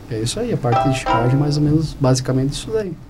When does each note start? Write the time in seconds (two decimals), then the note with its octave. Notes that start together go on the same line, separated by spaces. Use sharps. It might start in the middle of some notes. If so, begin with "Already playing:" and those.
0.72 G4 E5
1.06 C4 E4 A#4